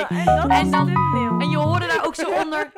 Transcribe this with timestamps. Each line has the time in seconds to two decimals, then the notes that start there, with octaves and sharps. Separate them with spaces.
0.11 F3
0.27 D#2 D#5 F#5
0.44 C#4
0.50 F#5 A#5
0.62 F#3
0.73 A#5 C#6
0.79 C#3
0.96 F#2 B5 D#6
1.13 A#3
1.30 F3
1.48 C#3
1.65 G#2